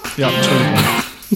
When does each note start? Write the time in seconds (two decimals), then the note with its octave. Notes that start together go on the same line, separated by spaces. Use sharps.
0.24 C3 F3
0.36 A3
0.41 G3
0.58 G2 D#3
0.67 D3
0.75 C3 D#3
0.84 A#2